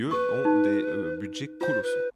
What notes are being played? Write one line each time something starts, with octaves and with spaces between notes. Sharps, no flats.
B4 C#6
D#4
F4 C5
B4